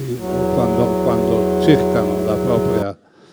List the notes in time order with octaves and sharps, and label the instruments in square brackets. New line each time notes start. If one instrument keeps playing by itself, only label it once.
[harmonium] E2 F#3